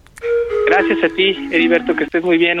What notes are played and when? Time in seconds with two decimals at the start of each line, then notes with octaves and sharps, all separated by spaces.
0.22 A#4
0.49 G#4
0.78 E4
1.35 C#4
1.57 B3
1.78 B3
1.86 C#4
1.93 D#4